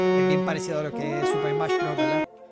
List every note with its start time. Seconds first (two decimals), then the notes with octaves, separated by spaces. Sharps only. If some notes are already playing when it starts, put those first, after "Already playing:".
Already playing: F#3
0.93 A#3
1.02 D#4
1.12 F4
1.22 F#4
1.31 G#4
1.69 F#4
1.79 F4
1.98 D#4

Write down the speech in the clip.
es bien parecido a lo que es Super Smash Bros. ¿verdad?